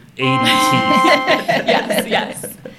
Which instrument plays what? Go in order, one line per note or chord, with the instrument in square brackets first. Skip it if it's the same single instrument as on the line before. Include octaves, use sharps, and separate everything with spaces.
[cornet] C4 [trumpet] C6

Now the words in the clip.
80 teeth. yes yes